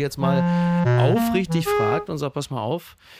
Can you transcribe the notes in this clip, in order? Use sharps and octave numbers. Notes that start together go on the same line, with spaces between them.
F3
B2
A#3
E3
G#4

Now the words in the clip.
jetzt mal aufrichtig fragt und sagt, pass mal auf,